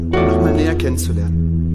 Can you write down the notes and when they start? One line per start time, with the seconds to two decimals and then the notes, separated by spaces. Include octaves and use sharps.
0.13 A2 D#4 F4 F#4 D5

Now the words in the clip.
nochmal näher kennenzulernen.